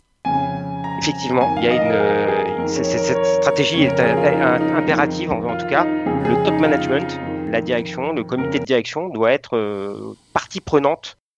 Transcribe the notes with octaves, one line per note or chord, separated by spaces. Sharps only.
F2 C#3 G#5
A#5
F2 D#3 G#5
F5
D#5
A#4
G#4
G#4
F2 D#3 A#4
C#5
A#4
C#5
F2 C#3 C#5
A#4
G#4
F4
D#4
D#4
F2 D#3
F4
D#4
F2 C#3 G#4
G#4
D#4
F4
F2 D#3
F2 C#3 A#4